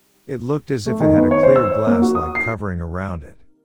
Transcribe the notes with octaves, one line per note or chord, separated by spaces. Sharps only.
A3
D#3
B3
C#5
C5
E6
C#5
A#3
F#4
D#6
C7